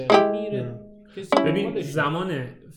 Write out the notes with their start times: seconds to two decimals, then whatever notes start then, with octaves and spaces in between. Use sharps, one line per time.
0.10 G#3 E4 G4
1.32 C#4 E4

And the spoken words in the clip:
اصلا میره. ببین زمان